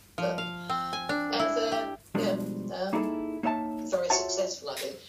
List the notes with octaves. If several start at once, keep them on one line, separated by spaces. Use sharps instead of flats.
F3
F5
C4
G#5
D4
E4
G4
B2 F3 G3 G#3 D4
A#3 D#4 E4 G#4 A4
A#3 D#4 C#5 E5 F#5 A5
F4 F#4 C#5 E5 F#5 A5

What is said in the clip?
them. And uh, yeah, um, very successful, I think.